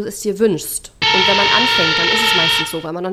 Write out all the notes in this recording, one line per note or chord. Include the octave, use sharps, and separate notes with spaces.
A4 A#4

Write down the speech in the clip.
es dir wünschst, und wenn man anfängt, dann ist es meistens so, weil man noch